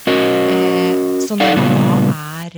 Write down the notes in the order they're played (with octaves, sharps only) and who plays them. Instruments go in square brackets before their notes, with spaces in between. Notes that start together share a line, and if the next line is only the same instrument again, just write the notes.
[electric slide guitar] C#4 F#4 A#4 D#5
D#4 A4 D5 F5 F#5
A#2 C#3 G3 B3 D4 F4